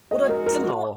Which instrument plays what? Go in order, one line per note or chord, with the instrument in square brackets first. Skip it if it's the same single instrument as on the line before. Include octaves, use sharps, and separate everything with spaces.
[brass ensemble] G#3 C#4 F#4 [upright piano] D#5
[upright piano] A#4
A#4